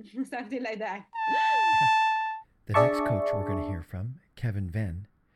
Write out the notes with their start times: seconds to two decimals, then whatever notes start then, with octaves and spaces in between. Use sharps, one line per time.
1.16 A5
2.74 D4 G#4 D5 E5 A5 C#6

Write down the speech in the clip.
something like that. yeah. The next coach we're going to hear from, Kevin Venn,